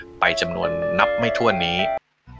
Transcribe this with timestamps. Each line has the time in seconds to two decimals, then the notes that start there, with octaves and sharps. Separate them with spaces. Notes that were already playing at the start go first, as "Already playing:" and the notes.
Already playing: C#4 F4 A4
0.25 C#5 E5
0.63 C#4 F4 A4 D5
0.82 D5
1.02 D5 F5
1.21 C#5 E5
1.41 C#4 F4 A4 F5
1.51 G5
1.60 D5 F5
1.79 E5 G5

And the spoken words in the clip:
ไปจำนวนนับไม่ถ้วนนี้